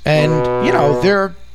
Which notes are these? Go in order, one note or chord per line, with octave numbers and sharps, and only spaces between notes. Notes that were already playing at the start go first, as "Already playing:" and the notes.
B2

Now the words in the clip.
And you know there